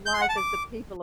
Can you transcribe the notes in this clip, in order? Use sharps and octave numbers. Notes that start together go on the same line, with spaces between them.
G6
C6
F#5
A5
D6